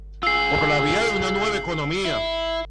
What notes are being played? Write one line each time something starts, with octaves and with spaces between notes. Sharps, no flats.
F4 G#4 E6 C7
E4